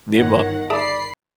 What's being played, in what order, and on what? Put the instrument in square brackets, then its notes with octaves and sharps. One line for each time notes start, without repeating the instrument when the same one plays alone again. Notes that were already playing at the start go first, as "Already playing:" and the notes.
[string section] G1 D#3 F#5 [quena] C#5
[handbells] G#4 E5 A5 [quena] D5 [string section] B5 C7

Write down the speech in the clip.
Nehmen wir.